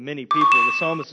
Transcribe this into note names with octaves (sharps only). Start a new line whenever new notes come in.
D6
C#6
E7